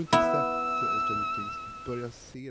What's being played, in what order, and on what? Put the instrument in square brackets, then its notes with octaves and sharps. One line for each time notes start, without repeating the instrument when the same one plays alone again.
[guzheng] B3 E4 [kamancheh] E6